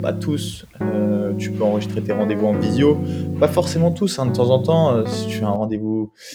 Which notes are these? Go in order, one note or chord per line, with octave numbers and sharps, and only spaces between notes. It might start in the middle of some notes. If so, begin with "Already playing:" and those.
Already playing: G#2 F3
G#2 F#3
B3
A3
G#3
A3
F#2 D3 F3 B3
G#2 F#3
B3
A3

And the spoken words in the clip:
Pas tous. Euh, tu peux enregistrer tes rendez-vous en visio, pas forcément tous. Hein, de temps en temps, si tu as un rendez-vous,